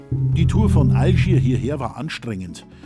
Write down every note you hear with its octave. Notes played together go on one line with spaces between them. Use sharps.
C3
E1
E1 G3
C3
E1
C3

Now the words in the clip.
Die Tour von Algier hierher war anstrengend,